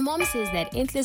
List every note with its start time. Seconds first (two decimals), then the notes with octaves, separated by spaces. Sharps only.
0.20 D5 G#5